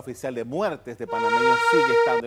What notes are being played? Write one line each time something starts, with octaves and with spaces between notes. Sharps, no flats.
A#4